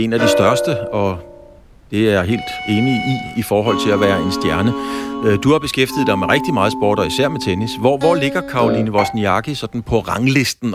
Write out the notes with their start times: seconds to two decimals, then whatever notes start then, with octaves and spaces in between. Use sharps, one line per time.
0.17 F#3 D4 F4 B4 D5 D#5
2.31 F#5
3.66 C#3 A#3 C#6 F#7
5.88 C4 G4 A5
8.01 C#4
8.59 A#1
8.98 G5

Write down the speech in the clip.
er en af de største, og det er jeg helt enig i, i forhold til at være en stjerne. Øh, du har beskæftiget dig med rigtig meget sport, og især med tennis. Hvor, hvor ligger Karoline Wozniacki sådan på ranglisten